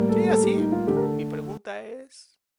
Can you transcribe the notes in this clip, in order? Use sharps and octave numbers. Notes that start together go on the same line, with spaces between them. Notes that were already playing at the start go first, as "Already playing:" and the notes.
Already playing: A2 G3 A#3
A4
A4
G4
D#4
F4
D3 A3 G4
A#4
A4